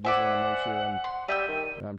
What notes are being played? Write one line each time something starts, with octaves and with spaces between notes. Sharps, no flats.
C5 D5 E5 F#5 G#5
C6
G3 E5 G5 E6 D#7
D#3